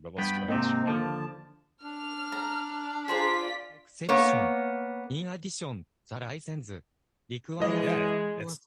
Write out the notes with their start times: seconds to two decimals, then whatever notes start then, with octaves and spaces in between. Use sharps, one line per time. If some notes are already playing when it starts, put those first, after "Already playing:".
0.18 G2 B3 G5 B5
0.48 G#2 C3 A#3 C4 D#4
0.85 D#2 D3 F3 A5
1.83 D4 F6
2.32 A#5
3.08 F4 G#4 C5 D5 A#5 B6
4.09 A#3 B3 C#5
7.60 E3 G#3 D#5